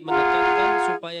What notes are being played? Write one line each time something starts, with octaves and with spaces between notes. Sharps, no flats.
F4 G#4 F#5 A#5